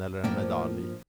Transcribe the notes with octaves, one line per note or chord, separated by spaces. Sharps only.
A2 F3 A#3 D4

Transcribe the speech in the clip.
eller en medalj.